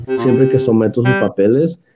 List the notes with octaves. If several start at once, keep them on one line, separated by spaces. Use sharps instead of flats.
C3
A#2
C3
G3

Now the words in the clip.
Siempre que someto sus papeles,